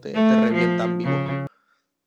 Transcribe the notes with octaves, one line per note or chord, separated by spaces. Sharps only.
A3
F3
C#3